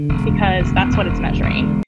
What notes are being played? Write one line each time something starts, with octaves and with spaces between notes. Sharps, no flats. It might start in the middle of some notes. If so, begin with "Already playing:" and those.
Already playing: D3
E1
D2
D2
E1
E1
E1
E1
D2
E1
D3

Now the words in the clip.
because that's what it's measuring.